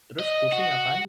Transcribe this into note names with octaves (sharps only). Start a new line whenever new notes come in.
D#5
F#4